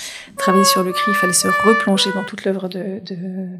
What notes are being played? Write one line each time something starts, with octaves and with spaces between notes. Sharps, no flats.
C#5
D5
D5
B4